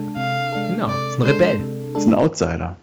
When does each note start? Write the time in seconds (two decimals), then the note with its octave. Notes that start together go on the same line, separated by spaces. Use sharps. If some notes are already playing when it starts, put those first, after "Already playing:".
Already playing: C3 G#3 D4 A4
0.17 C3 F5
0.52 G#3 D4 A4
0.88 C3 D5
1.23 G#3 D4 A4 C5
1.60 C3
1.95 G#3 D4 A4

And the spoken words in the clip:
Genau. Ist ein Rebell. Ist ein Outsider.